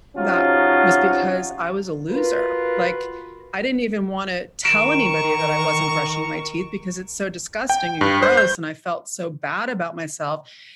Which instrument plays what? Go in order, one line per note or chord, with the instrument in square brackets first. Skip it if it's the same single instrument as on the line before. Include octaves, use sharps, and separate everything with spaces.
[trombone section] C3 F3 C#4 D#4 F4 F#4
[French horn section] F4 F#4 A#4 B4
[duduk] D#3 [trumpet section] A#5 C#6 [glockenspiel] D7 E7
[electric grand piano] G5
G2
C5
G6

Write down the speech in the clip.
that was because I was a loser. Like, I didn't even want to tell anybody that I wasn't brushing my teeth because it's so disgusting and gross. And I felt so bad about myself.